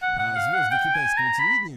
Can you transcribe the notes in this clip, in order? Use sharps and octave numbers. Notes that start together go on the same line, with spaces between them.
F#5
F#5
F5
F#5
G5
G#5
A#5
B5